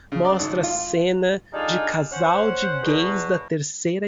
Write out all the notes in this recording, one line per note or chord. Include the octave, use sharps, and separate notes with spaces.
C#3
D5
G#1
F4
G3 D4 D#4 F4 G#4 A4
C#4 C5 F#5
E2 B2